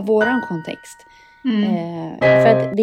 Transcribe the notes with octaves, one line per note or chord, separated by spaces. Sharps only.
A#5 F#6
C3 C4 D#5 G#5 B6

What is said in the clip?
våran kontext. Mm. Eh, för att det